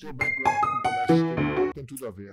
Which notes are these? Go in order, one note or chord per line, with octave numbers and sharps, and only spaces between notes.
C7
G#5
D#6
F#5
E3
D2
F#4